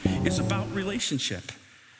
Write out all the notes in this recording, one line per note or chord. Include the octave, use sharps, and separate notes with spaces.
F#2
C3
F#3
A2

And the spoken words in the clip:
is about relationship.